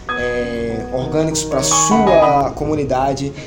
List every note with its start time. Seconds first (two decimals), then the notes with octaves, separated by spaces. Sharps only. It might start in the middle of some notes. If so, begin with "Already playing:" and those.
0.09 B3 D#6 G#6
0.39 C#3
0.70 B3
1.01 D#3
1.31 D#3
1.51 C#5
1.61 D#3
1.71 G#5 C#6
1.91 C#3 F#5 B5
2.07 D#5 G#5
2.22 C#3 B5 D#6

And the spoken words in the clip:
é, orgânicos para sua comunidade.